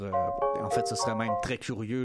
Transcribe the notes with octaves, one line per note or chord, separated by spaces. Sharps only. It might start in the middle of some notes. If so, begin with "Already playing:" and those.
C#5 F5 C6
G#4 C#5 G#5 C#6
G4 A#4 F5
C#5 G5 A#5 C#6
C5 F5 C6